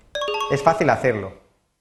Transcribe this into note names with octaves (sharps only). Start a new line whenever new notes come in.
D5
C#6
G#4
A5
C#6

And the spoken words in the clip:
Es fácil hacerlo.